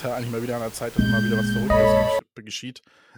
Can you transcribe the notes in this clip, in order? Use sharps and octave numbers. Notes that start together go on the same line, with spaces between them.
G1 A#2 G#3 G6
A#1 F#2 A4 C#5 D#5 B5